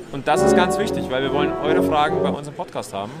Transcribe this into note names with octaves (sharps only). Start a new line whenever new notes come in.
D2 C#3 G3 F#4
E2 C#3 F#3
E2 C#3 F#3 E4
F#4
E4
F#2 C#3 F#3
F#2 C#3 F#3 G4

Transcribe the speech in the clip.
Und das ist ganz wichtig, weil wir wollen eure Fragen bei uns im Podcast haben.